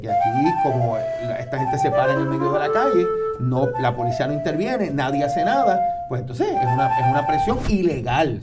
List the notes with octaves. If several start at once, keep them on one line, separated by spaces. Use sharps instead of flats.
F5
G5
G5
A5
G5
E5
F5
E5
A5
G5
G5
D5
C5
E4
E4
F4
G4
A4
C5
B4
A5
F5
E5
F5
G5
A5
G5
A5
G5
A5
G5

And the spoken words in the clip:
Que aquí, como esta gente se para en el medio de la calle, no, la policía no interviene, nadie hace nada, pues entonces es una, es una presión ilegal.